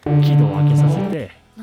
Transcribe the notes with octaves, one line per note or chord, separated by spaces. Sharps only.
D3
D3
E3
G3